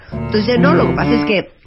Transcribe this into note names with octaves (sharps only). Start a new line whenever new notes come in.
D2 A#2
D2
C3 F3
D2
D3 D4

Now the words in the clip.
Entonces dice, no, lo que pasa es que